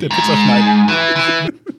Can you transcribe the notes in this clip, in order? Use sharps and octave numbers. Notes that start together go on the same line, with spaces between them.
G#2
E3
E3